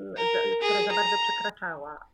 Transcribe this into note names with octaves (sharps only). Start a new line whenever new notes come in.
A#4
G#4
A#5